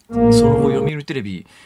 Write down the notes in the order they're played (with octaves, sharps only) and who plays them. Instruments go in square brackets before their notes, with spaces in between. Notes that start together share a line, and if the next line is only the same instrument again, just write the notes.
[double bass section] A#1 A2 A#3
C#2 C#3